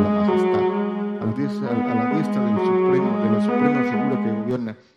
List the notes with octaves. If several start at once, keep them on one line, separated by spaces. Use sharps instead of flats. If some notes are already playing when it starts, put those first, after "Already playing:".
Already playing: G#3
F#3
G#3
G#3
B3
G#3
F#3
G#3
B3
G#3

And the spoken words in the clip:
la majestad, a la diestra del supremo, de la suprema figura que gobierna